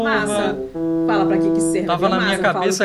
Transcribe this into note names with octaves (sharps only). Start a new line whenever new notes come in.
C#3
A2
C#3
C3
E3
F3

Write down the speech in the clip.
biomassa fala para que que serve Tava na minha cabeça